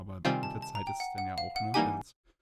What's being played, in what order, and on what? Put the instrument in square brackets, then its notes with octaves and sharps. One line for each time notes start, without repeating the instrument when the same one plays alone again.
[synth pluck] C3 D#3 G3 C4 F4 [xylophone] G#5
[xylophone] A5
A5
A#5
G5
F#5
F#5
F5
F#5
[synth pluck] E3 G3 A#3 D#4 G4 [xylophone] G#5